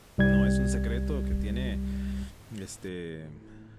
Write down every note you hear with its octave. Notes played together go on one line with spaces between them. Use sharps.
C2 G3 G#6